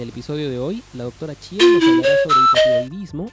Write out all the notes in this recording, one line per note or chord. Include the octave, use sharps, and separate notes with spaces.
F4
E4
C#5
E6
D#5